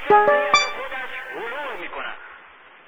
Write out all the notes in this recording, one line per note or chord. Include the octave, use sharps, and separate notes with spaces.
G#4
D5
D6